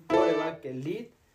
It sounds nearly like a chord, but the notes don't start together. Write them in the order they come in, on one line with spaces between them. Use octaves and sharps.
E4 A4 D5